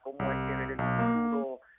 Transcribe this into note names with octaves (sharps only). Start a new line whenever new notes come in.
C2
B1
A#3